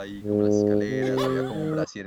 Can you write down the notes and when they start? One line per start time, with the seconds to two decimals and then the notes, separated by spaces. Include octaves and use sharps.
0.24 G#2
0.89 C3
1.54 D#3